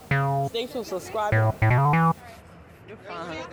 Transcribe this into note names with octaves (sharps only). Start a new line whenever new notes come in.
C#3
A2
A2
B2
C#3
D3
E3